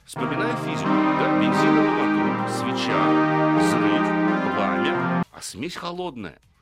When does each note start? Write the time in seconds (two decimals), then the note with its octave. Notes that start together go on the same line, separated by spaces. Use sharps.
0.16 C3 D#3 A#3
0.84 D#3 G3 C4 D#4
1.52 D#3 G#3 D#4 G4
2.21 A#2 G3 C4
2.88 D#3 A#3 D#4 G4
3.56 F3 G#3 D#4 G4
4.25 G3 C4 F4
4.93 C3 F3 A#3